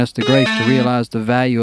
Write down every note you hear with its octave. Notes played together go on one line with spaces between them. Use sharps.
G#4
D#5
A3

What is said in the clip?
us the grace to realize the value